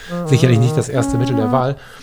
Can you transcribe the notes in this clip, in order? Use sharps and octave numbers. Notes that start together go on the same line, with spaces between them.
F3
D#3
F3
C#3
D#3
C#4
C#4
B3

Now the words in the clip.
sicherlich nicht das erste Mittel der Wahl.